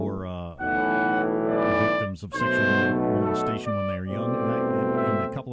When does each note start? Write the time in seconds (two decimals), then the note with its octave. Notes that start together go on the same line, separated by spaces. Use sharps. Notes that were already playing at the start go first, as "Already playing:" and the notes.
Already playing: F#1 F#2 E3 A3
0.60 B1 A2 E3 F#5
1.47 D5
2.34 B1 B2 A3 C5
3.21 A4
3.65 D5
4.08 C2 B2 A3 C4 D5
4.95 E5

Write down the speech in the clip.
were uh, uh, victims of sexual mol- molestation when they were young, and I and, and a couple